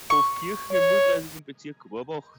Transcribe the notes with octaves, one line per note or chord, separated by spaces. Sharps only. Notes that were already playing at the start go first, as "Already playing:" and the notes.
C#6
C#5